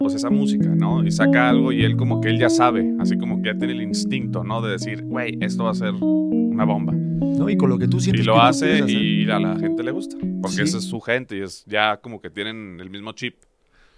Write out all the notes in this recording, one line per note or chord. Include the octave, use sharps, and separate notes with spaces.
C#4
G#3
E3
E3
C#4
A#3
A#2
E4
E4
A#3
F#3
F#3
D#4
G#3
B2
B2
D#4
A#3
F#3
F#3
D#4
A#3
E3
E3
C#4
F#3
B2
B2
C#4
G#3
E3
E4
E4
C#4
F#3
F#3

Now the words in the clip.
pues, esa música, ¿no? Y saca algo y él como que él ya sabe, así como que ya tiene el instinto, ¿no? De decir, güey, esto va a ser una bomba. ¿No? Y con lo que tú sientes Y que lo tú hace y, a la gente le gusta, porque Sí. esa es su gente y es ya como que tienen el mismo chip.